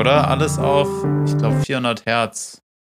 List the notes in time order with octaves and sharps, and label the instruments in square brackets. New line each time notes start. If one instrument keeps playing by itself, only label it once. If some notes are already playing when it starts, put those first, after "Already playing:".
Already playing: [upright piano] F2 D3
F2
G3
D3
C4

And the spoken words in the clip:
oder? Alles auf, ich glaube, 400 Hertz.